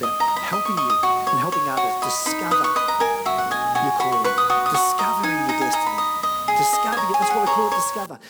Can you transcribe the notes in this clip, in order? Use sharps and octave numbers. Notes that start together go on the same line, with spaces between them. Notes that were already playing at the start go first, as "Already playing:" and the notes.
D#5
A#5
D#5
B5
D#5
C#6
D#5 C#6
D#6
F#4 C#6
C#5
C#5
F#4
D#5 B5
D#4 B5
B4 D#6
C#6
D#5 B5
A#5
A#4 G#5
F#4 E5
F#5
D#5 G#5
F#4 G#5
F#4 B5
C#6
B4 C#6
D#6
F#4 D#6
D#6
F#4 C#6
D#5 A#5
D#4 G#5
D#4 A#5
G#5
D#4 A#5
B5
D#5
D#5
G#4
D#5
G#5
C#5 A#5
G#5
G#4
F#5
C#5 A#5
C#5